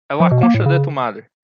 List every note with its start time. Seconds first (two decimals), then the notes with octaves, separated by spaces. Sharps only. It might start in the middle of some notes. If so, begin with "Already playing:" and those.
0.20 F3
0.32 B2
0.43 A#3
0.54 A2
0.66 C#3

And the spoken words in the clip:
É La Concha de tu Madre.